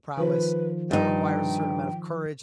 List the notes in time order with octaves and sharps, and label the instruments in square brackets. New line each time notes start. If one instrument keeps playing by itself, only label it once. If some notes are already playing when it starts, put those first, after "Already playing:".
[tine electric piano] D#3 F3 [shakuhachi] B4
[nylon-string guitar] G2 D#4 [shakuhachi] G5